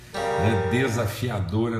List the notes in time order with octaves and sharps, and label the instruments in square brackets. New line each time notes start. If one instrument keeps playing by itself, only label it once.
[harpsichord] C#3 G3 [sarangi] A#4